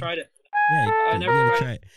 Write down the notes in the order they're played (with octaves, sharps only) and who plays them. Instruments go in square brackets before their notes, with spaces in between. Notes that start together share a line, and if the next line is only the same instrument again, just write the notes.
[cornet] G#5
A4
A#4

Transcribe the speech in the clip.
tried it. Yeah, you, I you never gotta tried try it.